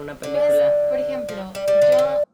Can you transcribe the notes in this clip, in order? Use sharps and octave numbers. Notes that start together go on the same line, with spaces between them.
D3
F3
G3
G3
D3
F3
D3